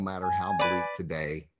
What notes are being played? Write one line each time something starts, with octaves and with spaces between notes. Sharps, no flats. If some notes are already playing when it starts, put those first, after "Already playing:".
G#5
B4 D5